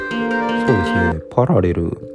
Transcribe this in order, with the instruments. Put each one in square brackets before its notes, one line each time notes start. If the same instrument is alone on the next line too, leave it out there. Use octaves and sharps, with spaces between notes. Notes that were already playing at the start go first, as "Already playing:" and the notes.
Already playing: [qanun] G4 [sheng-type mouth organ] C5
[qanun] A#3
[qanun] A#4 [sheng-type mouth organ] C5
[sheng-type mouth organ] D5
[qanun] A#3 [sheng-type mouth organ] C5
[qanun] G4
A#3
[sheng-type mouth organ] F4